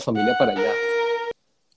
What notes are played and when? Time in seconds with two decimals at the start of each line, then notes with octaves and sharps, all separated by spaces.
0.16 F#5
0.56 A#4